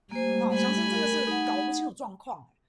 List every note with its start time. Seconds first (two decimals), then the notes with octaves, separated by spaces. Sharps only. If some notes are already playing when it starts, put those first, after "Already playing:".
0.11 G3 A3 A#3 C5 G#5
0.52 G#5 B5
0.94 A#4
1.27 D#4 F#5